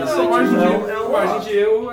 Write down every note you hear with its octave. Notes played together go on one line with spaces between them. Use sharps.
F4 E5
F#3 G#3 A#3 D#4 G4
G#4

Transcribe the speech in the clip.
Não, é, a tipo, margem de é, erro, o- é, a o- margem de erro